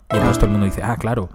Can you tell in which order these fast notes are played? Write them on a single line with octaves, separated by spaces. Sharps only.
E5 C5 D4 G#4 E4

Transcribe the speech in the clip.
Y entonces Ah. todo el mundo dice, ah, claro.